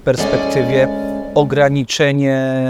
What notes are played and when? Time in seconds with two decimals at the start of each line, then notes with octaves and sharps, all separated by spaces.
0.17 D2 G#3 C#4 D5 E5 G#5